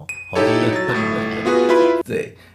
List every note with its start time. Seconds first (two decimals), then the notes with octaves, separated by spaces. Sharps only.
0.09 D#7
0.35 D#4 E4 G4 A4 C#5
0.72 F#3 A6
0.93 G1 A2 A3
1.45 B3 F4 F#4 G#4 B4
1.69 E4 F4 B4 B5